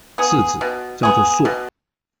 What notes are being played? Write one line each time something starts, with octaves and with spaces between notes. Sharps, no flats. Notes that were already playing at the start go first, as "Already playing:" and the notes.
B3 G#4
B2
B3 G#4
B2